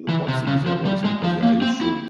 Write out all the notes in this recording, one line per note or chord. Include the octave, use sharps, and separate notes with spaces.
E3
C3
C#3
F3
G3
G#3
F3
A#3
C4
E4